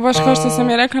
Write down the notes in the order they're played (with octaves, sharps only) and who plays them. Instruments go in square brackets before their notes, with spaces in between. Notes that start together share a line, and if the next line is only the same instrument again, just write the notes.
[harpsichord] D#3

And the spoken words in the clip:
baš kao što sam je rekla